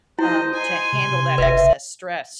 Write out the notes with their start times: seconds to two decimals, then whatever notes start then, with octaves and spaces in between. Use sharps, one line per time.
0.19 E4 C5 D#5
0.54 G#5 C6
0.92 C3
1.38 F#1 B4 E5